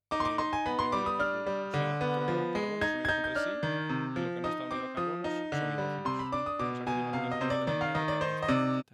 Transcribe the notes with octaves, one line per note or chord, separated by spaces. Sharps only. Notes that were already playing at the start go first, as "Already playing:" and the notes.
D#4 D6
C6
D6
D#4 C6
G#5
B3 B5
C6
G3 D6
D#6
D4 F6
G3
D3
B3
F3
G#3
D#4 G#6
G#6
D#4 G6
G6
D4 F6
D#3
C3
F3
D#4 D#6
C4 D6
F3 D#6
D#4
D3
G3
C3 C6
B5
D4 D6
D#6
B2 D6
B2 G#5
C3 F5
D#5
C3 C5
D5
D#3 D5
F5
D#3 D#5
D5
D#4 C5
D#5
C3 D5